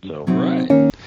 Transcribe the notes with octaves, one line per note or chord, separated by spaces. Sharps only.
C3 F#3 C4 D#4
D#3 A#3 C#4